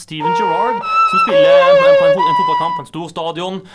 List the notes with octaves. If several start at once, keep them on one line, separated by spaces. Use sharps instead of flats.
A#4
E6
C#5
B5